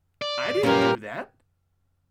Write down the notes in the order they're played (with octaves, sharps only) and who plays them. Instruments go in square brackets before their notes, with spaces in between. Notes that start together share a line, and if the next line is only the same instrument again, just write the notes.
[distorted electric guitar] D5
[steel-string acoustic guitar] F#2 C#4 [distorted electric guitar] A#2 A#3 [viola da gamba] G3 A#4 B4 [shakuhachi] G4